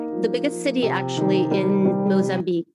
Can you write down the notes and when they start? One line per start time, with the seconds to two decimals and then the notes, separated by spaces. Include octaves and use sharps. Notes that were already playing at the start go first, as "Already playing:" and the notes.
Already playing: A#3 D#4
0.12 F3
0.48 F3
0.82 C3
1.17 D#3
1.51 G3
1.85 G3
2.21 C3